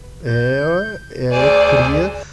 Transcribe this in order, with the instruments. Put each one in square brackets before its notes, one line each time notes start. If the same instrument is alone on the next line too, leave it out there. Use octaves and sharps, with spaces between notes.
[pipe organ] G6
[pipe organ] D2 C5 G#5 [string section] G#4 D5